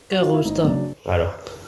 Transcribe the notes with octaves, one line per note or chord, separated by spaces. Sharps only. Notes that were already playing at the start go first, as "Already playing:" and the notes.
F#4
F4
E4
G#1 D#4
F#2 C#3 F#3 D4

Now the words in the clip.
Qué gusto. Claro.